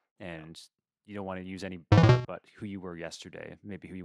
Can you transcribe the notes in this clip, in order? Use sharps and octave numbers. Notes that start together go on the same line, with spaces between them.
G#2
E3
A2
B2